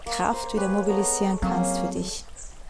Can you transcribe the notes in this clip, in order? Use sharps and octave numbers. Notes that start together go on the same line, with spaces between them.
A#3
C5 A#5
G4 B4 C#5 G#5
G#3 A3 B3 A4 A#5
F#3 A#3 C4 C#4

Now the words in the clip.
Kraft wieder mobilisieren kannst für dich.